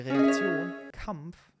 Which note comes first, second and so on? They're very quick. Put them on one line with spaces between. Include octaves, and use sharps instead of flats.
C#4 G#4 D#5 E5 C#5